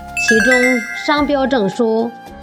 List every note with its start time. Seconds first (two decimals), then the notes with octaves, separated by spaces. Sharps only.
0.17 E7
0.28 G#6
0.40 G6
0.51 B6
0.63 C7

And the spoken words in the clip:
其中，商标证书、